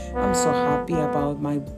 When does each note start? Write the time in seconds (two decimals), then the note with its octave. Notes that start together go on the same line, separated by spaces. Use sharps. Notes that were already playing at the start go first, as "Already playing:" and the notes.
0.15 B3
0.91 B3